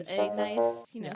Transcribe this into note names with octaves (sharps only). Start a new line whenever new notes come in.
G#2
G#2
A#2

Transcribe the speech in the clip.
It's a nice, you know, Yeah.